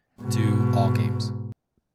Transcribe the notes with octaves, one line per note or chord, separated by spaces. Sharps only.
G#2 B2